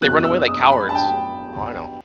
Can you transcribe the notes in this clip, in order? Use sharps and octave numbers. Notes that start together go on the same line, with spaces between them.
F#1 E2 B2 F#3 F#6
E6
D#6
B5
A5
G5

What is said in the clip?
they run away like cowards. Oh, I know.